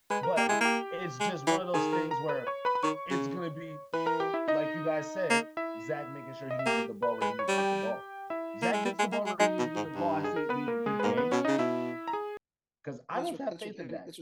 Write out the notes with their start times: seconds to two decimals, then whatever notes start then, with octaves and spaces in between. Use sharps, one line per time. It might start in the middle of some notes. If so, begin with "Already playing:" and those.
0.10 G#3 B4 B5
0.23 A#4 A#5
0.37 A#3 G4 G5
0.49 G#3 E4 E5
0.61 A#3 G4 G5
1.20 G#3
1.47 E3
1.74 D#3 G#4 G#5
1.93 A#4 A#5
2.11 A#4 A#5
2.28 B4 B5
2.47 C#5 C#6
2.65 B4 B5
2.75 B5
2.83 D#3 C#5 C#6
3.11 C#3
3.94 E3 B4 B5
4.06 A#4 A#5
4.20 G4 G5
4.34 E4 E5
4.48 D#4 D#5
5.30 A#3
5.57 E4 E5
6.51 D#5
6.59 E5
6.66 A#3 G4 G5
7.02 B4 B5
7.21 G#3 B4 B5
7.39 C#5 C#6
7.48 G3
7.58 G4 G5
8.30 E4 E5
8.62 A#3
8.73 G#3
8.85 G3
8.99 G#3
9.12 A#3
9.26 G#3
9.39 G#3 D#4 D#5
9.58 B2
9.76 G#2
9.95 G2
10.24 G#4
10.36 A#4
10.49 B3 B4
10.68 A#3 A#4
10.86 G#3 G#4
10.99 B4
11.04 G#2 A#3 A#4
11.17 B3 B4
11.32 B2 C#4 C#5
11.45 C#3 D#4 D#5
11.58 B2 E4 E5
12.08 A#5
12.13 G#4 G#5